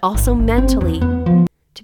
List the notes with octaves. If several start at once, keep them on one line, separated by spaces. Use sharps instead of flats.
G#1
G1
C4
E2
B3
F3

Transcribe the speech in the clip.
also mentally, to